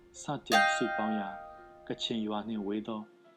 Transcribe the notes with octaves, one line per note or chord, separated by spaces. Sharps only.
D#5 F5 G5